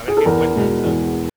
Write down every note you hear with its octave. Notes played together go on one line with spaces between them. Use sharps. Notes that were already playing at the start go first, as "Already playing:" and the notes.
G#4
A4
E2 A#4
B2 G#3
E2